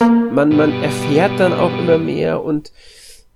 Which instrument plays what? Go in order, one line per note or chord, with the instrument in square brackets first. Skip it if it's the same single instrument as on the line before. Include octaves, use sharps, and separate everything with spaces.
[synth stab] A#3
[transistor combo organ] G2 B2